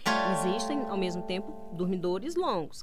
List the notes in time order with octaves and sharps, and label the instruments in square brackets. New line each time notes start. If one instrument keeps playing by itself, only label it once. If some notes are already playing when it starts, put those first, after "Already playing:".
[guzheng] G3 A3 F4 C#5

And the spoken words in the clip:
Existem, ao mesmo tempo, dormidores longos,